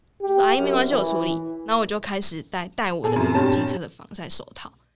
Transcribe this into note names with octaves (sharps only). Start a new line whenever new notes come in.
G4
F#2
E3
A#2 B3 G#4 A4
F#2 C4
G2 G4 C#5 A5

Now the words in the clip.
我就说阿姨没关系，我处理。然后我就开始戴戴我的那个机车的防晒手套，